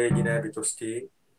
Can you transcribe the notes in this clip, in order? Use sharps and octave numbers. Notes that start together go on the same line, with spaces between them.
D3 G3